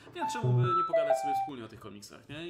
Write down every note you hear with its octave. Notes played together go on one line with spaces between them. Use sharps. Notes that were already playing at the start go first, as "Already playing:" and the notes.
A5
B2
E6
E5
G5